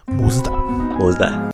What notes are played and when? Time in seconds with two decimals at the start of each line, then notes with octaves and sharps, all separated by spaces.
0.08 C4
0.22 F#4
0.39 B5
0.54 E6
0.68 B3
0.80 D#4
0.95 G#5
1.07 F6
1.21 G#2
1.32 F3